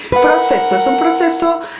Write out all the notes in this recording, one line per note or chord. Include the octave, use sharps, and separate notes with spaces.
A#4 B4 F#5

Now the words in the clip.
proceso, es un proceso